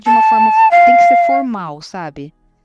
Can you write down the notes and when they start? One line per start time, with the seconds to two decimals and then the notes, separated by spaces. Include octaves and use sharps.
0.06 A5
0.71 F5